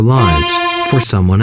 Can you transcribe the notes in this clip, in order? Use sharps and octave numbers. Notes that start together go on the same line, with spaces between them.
F4